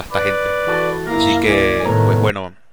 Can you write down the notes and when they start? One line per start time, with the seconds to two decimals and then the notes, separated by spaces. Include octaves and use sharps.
0.11 B4 D5
0.67 E3 F#4 A4
1.07 F#1 A#3 E4 F5 A#5
1.48 C2 D5 G#5
1.83 C2 A2 D#3 A3 B3 C#5 A#5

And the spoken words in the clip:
a esta gente. Así que, pues bueno,